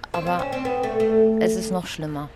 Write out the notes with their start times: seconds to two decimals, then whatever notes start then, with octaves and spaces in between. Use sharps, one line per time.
0.14 C4
0.26 C4
0.39 C#4
0.52 C4
0.65 B3
0.83 A3
1.00 A3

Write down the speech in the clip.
aber es ist noch schlimmer.